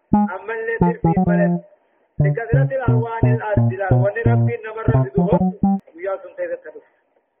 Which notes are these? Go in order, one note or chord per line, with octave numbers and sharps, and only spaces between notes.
G#3
F3
E3
F#3
F3
D3
C#3
B2
B2
A#2
B2
A#2
B2
C3
F3
F3
F#3
G3